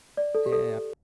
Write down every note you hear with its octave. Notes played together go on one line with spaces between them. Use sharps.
D5
A4
G4
A4